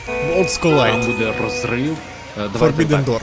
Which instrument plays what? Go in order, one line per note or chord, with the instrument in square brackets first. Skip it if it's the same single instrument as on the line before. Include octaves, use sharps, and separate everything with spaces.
[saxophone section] A3 B3 [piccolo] D#7
[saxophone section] B3 [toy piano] F#4 B4 A5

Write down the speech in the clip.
Worlds Collide. Там буде розрив. Е, Давайте Forbidden так, Door.